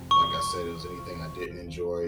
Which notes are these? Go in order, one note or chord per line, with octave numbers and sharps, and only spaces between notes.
C#6